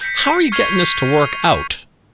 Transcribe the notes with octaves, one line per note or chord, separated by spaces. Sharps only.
G6 A#6 B6 C#7
C#6 F6 G#6 C7 F7 G7
G#6